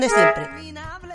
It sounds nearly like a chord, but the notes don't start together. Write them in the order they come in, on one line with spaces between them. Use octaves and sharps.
A#4 G#4 E5